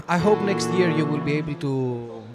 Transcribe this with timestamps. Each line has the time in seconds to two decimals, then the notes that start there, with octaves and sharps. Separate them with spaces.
0.19 A#2 E3 D4 F#4 A4